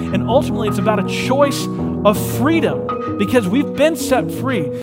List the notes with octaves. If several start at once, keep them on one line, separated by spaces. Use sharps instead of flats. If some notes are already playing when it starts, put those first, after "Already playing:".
Already playing: E2 D#6
B2
E2
G#3
B2 D#6
F#3
A#3
B2
D#3 C#6
F#3
E2
F#3
A#2
A#2
G#3
B3
A#3 D#6
G#2
G#2
F#3
B3
B3
F#2
E3
A#2
B3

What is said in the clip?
And ultimately, it's about a choice of freedom because we've been set free.